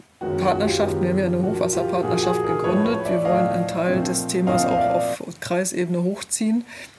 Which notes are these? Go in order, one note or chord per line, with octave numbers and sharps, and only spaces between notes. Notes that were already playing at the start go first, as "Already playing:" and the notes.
F#2 D#3 G#3 B3 F#4
F#4
F#4
F4 G4
F#2 D#3 G#3 B3
A#2 F3 A#3 F#4
F4 G4
A#2 F3 A#3 F#4 G#4
F#4 G#4
G#4 A#4
A2 F3 A3 B4 C#5
B4 C#5
D5 E5
A2 F3 A3 D#5 F5
A#2 F3 A3 C4
A#2 F3 A3 C4 D#5 F5
F5
D5 E5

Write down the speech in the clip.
Partnerschaften. Wir haben ja eine Hochwasserpartnerschaft gegründet. Wir wollen einen Teil des Themas auch auf Kreisebene hochziehen,